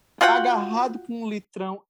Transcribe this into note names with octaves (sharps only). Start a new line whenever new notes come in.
F4 F#4 F#5 G5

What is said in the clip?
agarrado com um litrão.